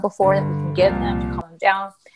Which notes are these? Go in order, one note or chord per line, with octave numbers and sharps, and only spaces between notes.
G2 D3 G3
C2 A#2 F3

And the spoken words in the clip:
before that we can give him to calm him down.